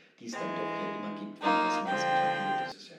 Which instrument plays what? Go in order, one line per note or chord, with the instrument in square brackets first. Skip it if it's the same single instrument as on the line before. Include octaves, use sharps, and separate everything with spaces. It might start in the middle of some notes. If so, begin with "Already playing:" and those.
[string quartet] E3 G#3
[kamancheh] A#3 D#4 [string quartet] F4
[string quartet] D3 F3 C4 [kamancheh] G5